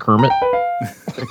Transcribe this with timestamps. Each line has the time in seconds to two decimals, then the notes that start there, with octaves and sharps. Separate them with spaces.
0.19 A#5
0.30 G5
0.42 B4
0.53 F5